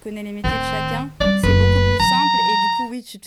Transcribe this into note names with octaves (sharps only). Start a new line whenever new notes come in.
D1 D#3 C4
G3 C4 D5
F#1 D2 B4
F3 F#3 A#5